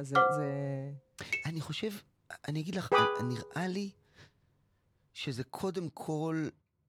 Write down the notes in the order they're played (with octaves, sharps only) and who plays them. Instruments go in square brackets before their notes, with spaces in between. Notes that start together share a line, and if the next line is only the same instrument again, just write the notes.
[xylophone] C5 F#5 D6 F6
C#7 E7
[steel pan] G#4 B4 G5 B5 D6 D#6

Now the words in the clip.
זה, זה... אני חושב, אני אגיד לך, נראה לי שזה קודם כל